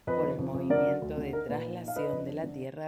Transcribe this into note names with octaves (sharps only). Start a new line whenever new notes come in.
F2 B4 D#5
D#3
F2
F2
D3 A#4 D5
F#3
D2
D3
D#4 A#4
A#2 B4
D#4
D#4
F5
D4 B4 D#5
F2
D4
D3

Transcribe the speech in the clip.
por el movimiento de traslación de la Tierra